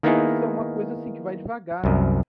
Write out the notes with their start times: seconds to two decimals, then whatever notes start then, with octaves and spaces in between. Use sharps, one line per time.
0.03 D#3 A#3 B3 D#4 E4 G#4
1.84 C2 F#2